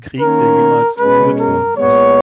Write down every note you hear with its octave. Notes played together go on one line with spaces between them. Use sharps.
D#3 A#3 C#4 A#4
B2 G#3 C#4 B4
A#4
A#2 G#3 B3 C#5